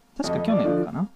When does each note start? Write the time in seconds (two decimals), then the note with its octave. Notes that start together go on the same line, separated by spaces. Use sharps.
0.24 F2 D#5
0.50 D5
0.64 D3 F3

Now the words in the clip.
確か去年かな？